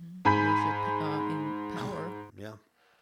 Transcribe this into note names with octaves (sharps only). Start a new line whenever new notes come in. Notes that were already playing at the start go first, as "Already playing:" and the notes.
G#2 G#5 B5 G6 B6